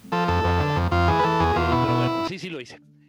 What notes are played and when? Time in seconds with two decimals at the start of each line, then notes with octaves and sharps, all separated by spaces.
0.12 F3 A4
0.28 F2 A4
0.44 F2
0.60 D3
0.76 F2
0.91 F2 F4
1.08 E3 G#4
1.19 B4
1.24 E3 A4
1.40 E2 G#4
1.56 E2 F4
1.72 B2 E4
1.88 B2